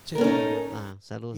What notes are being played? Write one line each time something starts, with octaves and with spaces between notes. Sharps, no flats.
A3 B3 C#4 D#4 A#4